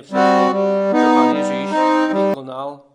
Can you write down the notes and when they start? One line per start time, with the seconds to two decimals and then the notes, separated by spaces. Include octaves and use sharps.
0.11 G3 C4 F#4
0.51 G3
0.92 B3 D#4
1.31 G3
1.71 C4 D#4
2.12 G3